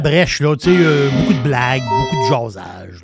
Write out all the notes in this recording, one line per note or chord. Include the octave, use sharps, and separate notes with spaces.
F#3 C4 F#4 F6
F2 G#3
E5
G4 A#5